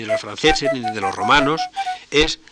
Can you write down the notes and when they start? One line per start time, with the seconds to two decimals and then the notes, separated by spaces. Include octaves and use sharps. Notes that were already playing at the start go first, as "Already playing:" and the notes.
0.09 E5
0.47 G5
0.65 E5
0.83 F#5
1.02 G5
1.21 F#5
1.39 E5
1.57 F#5
1.77 G5
1.85 F#5